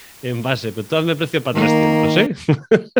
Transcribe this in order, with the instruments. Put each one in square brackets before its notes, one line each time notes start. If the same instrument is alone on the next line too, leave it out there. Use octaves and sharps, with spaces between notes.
[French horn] D#3 [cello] A#3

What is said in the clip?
en base. Pero tú hazme precio para 300, ¿eh?